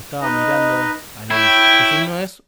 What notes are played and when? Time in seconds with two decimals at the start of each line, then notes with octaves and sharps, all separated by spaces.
0.22 D#4 B4 D#5
1.31 E4 C#5 G5